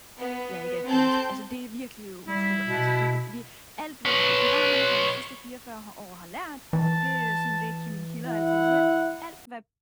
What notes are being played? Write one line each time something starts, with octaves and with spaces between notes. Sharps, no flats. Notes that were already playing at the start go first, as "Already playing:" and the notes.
B3
C4 A4 A5 G6
G3 E4
B2
B4 C#5
E3 A5
E4 F#5